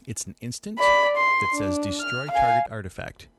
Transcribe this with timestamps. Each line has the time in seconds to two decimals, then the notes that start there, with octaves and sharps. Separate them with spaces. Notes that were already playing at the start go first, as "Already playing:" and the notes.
0.79 D5 B5
1.16 C6
1.53 D4
2.00 F6
2.31 F5 G#5